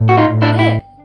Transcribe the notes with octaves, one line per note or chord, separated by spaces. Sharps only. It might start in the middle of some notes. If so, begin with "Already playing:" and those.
Already playing: A2
F#4
D#4 F4
A2
D4 E4
E4